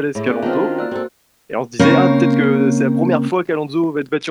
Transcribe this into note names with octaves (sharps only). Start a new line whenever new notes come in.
A2 G#4 C#5 E5
B3 C#4 B4 D5
D#3 C4 C#4 F4 F5 A5
D4 F#4 A#5
A#3 D5 E6 F#6
C4 F#4 A4 A#4
C#3 A#3 C4 A#4 C#5 F5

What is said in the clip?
l'aise qu'Alonso. Et on se disait, ah, peut-être que c'est la première fois qu'Alonso va être battu